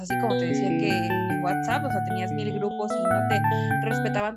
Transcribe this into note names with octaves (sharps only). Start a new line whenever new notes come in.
B2 G5
B3
C#3
E3
A2 G5
F#3 A5
D3 G5
D3 F#5
A2 F#5
A2 F#5
A3 F#5
D3
A3
A3
B3 E5
E5
A2 F#5
D3 G5
A5
A3
C#3 G5
B3 F#5